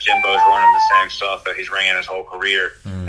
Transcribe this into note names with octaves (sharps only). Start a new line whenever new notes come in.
G#5
G5
A5
A#5
A5
C6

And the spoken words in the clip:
Jimbo's running the same stuff that he's ran his whole career, mm-hmm.